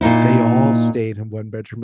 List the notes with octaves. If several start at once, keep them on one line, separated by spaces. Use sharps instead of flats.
A#2 A#3 D#4 E4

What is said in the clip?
They all stayed in one-bedroom